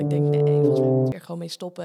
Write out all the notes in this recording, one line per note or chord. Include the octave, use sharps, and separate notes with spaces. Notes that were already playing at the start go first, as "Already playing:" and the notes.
Already playing: D3
C3